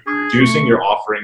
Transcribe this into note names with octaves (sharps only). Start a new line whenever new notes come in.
D4 G#4
A3 C#6